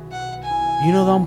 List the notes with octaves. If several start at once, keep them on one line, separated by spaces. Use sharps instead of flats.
F#5
G#5